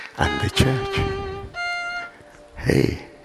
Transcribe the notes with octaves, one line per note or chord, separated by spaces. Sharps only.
G#4
G4
F5